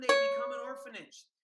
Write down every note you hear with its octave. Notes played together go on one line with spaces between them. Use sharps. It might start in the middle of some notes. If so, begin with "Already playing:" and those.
C#5